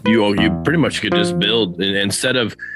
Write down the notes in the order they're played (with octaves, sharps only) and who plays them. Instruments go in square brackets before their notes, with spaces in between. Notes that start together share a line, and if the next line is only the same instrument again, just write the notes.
[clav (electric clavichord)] B4
E2
F3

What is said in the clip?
you you pretty much could just build instead of